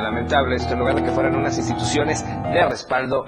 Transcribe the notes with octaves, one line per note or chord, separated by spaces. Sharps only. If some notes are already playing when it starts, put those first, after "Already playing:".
Already playing: E2 F#5 G#5
E1
E1
B2 F5 G5
E2
E5 F#5
E2
A#2 F5 G5
B1
F#5 G#5
B1
G2 G5 A5
G#1
D#5 F5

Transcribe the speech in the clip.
Lamentable esto, en lugar de que fueran unas instituciones de respaldo